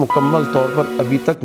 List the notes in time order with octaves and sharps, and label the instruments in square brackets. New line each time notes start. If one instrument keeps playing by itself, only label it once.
[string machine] A#3 F#4 B4 [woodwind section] C#5 D#6 F6 [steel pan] B5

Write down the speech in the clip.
مکمل طور پر ابھی تک